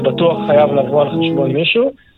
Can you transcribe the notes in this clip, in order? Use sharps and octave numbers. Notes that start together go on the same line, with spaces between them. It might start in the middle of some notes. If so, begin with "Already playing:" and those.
Already playing: C#3 G3 A#3
E4
G#3
A#2
C#4
G#4
E3
C#3